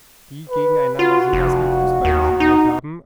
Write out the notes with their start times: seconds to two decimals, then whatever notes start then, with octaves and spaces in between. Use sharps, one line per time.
0.50 B4
0.99 F4 F#4
1.33 F1
2.05 D#2
2.40 D#4